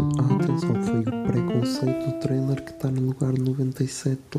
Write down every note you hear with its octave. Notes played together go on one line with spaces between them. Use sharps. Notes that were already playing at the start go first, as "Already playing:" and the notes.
Already playing: D3
G3
F3
E3
F3
G3
A#3
C4
A#3
G3
F3
A3
C4
D4
E4